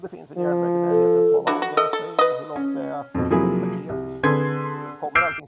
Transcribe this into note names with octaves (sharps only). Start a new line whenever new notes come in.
F3
A4
D4 E4 F#4
F#4
A4 A#4 D#5
A4
B4 D#5
C#4
F2 B2
C3 F3 F#3 A#3 E4 G#4
C2
D3 C4 G#4 B4 C6 G#6
D6 E6 F6 G6 C7 D7